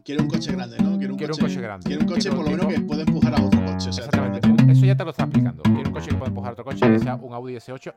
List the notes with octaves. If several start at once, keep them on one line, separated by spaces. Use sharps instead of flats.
D3
E3
F#3
G3
F#3
F#3
G3
G3
F#3
F#3
G3
F#3
F#3
E3
B2
G2
F#2
G2
A2
C3
D3
B2
A2
F#2
F#2
E2
F#2
G2
G2
B2
A2
B2